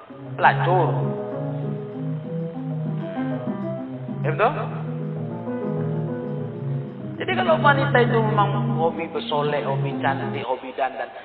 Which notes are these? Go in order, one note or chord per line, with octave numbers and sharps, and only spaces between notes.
C3 C#4
B2
C#3 G#3
B2
C#4
B2
G#3
B2
D3 C#4
B2
G#3
B2
D#3 C4
B2
E3 G3
E4
D#3 C4
B2
G3
E4
D3 C4
B2
C3 G3
E4
C3 C4
B2
C#3 G3
E4
D#3 G#3
A#2
F3
B3
G#3
A#2
F3
B3
D#3 G#3
A#2
F3
B3
D3 G#3
A#2
C#3 F3
B3
C3 G3
G#2
B2 E3
A#3
C#3 G3
G#2
E3
A#3
G3
G#2
E3
A#3
G3
G#2
E3
A#3
D3 C4
F3
C#3 G#3
F4
B2 C4
F3
G#3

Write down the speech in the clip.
Pelacur. Hmm. Ya betul? Jadi kalau wanita itu memang hobi bersolek, hobi cantik, hobi dandan,